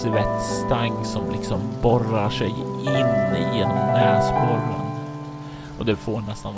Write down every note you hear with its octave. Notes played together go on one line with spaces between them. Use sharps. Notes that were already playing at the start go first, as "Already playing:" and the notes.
Already playing: A2 G3 B3 E5
A2 D5
G3 B3
A2
G3 B3
C3
G3 B3
C3
G3 B3
D5
C3 E5
G3 B3
C3 G5
F#5
E5
G3 B3 F#5
F#5
D3 G5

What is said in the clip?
svettstank som liksom borrar sig in genom näsborren. Och det får nästan